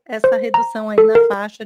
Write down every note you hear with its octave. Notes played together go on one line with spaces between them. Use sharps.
C5
A#5
A4
A#4